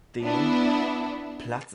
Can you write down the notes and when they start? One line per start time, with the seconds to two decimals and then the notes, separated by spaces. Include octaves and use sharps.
0.22 B3 D4 E4